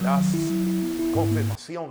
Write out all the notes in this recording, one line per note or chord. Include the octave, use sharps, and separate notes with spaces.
F#3
D#3
E4
F#3
E4
B3
E4
G#2
A#3